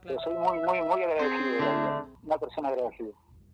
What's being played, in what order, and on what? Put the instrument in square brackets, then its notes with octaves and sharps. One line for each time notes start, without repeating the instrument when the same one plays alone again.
[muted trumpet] E5
[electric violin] C4 G#4 [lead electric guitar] C5
[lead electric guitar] D3 A3 [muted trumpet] D4